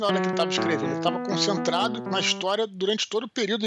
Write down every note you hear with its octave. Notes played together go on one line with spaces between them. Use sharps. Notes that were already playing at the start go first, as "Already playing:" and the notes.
F#3
F#3
A2
E3
B3
E3
B3
B2
G3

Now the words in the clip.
na hora que ele estava escrevendo, ele estava concentrado na história durante todo o período